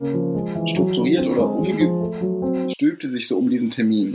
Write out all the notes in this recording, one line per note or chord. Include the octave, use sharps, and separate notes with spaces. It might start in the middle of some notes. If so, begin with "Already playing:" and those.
Already playing: C#3 A#3
F3
G#3
E3
F#3
D3
C4
G#3
G#3
F3
A3
F#3
C4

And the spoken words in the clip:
strukturiert oder umgestülpte sich so um diesen Termin.